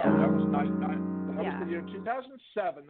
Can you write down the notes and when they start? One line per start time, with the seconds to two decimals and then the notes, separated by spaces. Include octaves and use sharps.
0.04 F#2 D#3 G#3 C#4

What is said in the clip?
that. was nine, nine, That Yeah. was the year 2007.